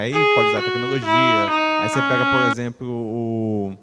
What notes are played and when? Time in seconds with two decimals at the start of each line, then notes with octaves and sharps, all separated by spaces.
0.13 G#4
0.59 F#4
1.05 E4
1.50 D#4
1.96 C#4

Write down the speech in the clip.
Aí pode usar tecnologia. Aí você pega, por exemplo, o.